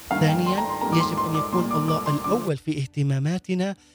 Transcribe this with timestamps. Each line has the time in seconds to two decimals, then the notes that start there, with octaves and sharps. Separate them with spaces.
0.10 G2 D#3 A#3 F5
0.28 G5
0.46 C6
0.58 A#5
0.70 C6
0.81 G#2 G3 A#3 A#5
0.92 D6
1.00 C6
1.17 C6
1.34 D6
1.52 A#2 G3 A#3 C6
1.71 D6
1.88 D6
2.06 C6
2.24 D3 F3 D6